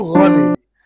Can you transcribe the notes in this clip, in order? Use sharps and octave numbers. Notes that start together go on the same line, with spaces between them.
F3 D4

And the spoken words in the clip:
do Rony.